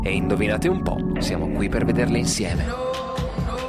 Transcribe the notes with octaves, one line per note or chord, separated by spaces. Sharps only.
E2 C#3 F#3
E2 C#3 F#3
E2 C#3 F#3